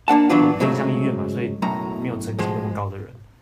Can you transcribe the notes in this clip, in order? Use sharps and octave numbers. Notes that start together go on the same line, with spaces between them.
A#3 D4 F#5 A5
E3 F#3 B3 D4 F4
G#2 C#3 F#3 G#3 A3
B1 F#2 A2 A#5
B1 F3 G#3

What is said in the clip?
我们偏向医院嘛，所以没有层级那么高的人，